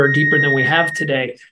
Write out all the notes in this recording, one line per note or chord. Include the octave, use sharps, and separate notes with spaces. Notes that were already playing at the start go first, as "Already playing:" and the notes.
A#6